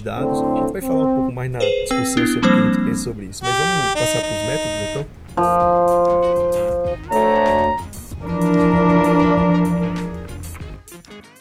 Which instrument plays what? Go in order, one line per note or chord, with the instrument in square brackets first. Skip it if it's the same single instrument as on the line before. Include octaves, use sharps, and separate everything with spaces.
[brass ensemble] A2 D3 C4
C4
[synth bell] G#4 B4 C5
C4 B4 G5 E6 C7
B3 D4 E4 G7
F3 G3 A#3 C4 D4 C5
[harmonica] G4
D#4
D#4
[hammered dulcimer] F3
[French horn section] D2 A3 C#5 [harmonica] A#5
[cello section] E3 F3 D4 A#4